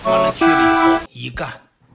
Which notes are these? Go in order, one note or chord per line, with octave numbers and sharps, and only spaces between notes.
F#3 A3 C#6
E4 F#5 G5 D6